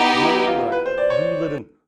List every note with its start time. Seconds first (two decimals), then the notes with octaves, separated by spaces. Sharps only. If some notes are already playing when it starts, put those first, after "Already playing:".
Already playing: B3 D#4 E4 G4
0.22 E4
0.47 F4
0.72 B4
0.86 C5
0.98 D5
1.10 C#5